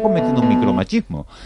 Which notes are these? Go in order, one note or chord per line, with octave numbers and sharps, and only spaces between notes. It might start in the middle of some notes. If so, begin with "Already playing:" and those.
Already playing: A3
B2
B2